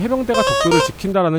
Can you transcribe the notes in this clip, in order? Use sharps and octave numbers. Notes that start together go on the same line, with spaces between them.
C5
C#5
D#5
A#4
C5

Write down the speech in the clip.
해병대가 독도를 지킨다라는